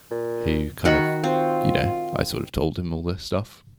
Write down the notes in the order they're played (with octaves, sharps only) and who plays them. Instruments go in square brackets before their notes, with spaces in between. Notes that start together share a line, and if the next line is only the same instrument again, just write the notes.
[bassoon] A#2
[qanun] D#3 F#4 B5 [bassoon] D#4
[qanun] C4 [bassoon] F4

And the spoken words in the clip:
who kind of, you know, I sort of told him all this stuff.